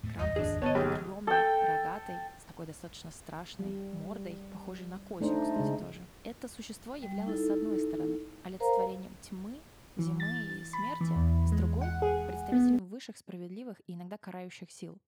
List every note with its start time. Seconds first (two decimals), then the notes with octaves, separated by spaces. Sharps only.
0.03 A2 A3
0.19 D#1 G#1 F2 D#5
0.36 D4 G#4
0.62 G1 B3 C#5 D#5 A5
0.75 B1 G4 G#4
1.27 A4 G5
3.59 G3
5.21 A3 D4 D#4 C5 D#5
5.56 C#3 G#3
7.03 G3
7.26 D#4 E4 A4
8.60 A#4 C5 F5 A#5
9.99 E3
10.20 A6
10.73 B5
11.01 E3
11.16 E2
11.52 G#3
11.81 F#5
12.02 G#4
12.52 B3